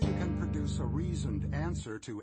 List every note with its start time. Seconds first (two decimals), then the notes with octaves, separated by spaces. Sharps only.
0.01 D2 G2 A#2 D3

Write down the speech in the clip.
you can produce a reasoned answer to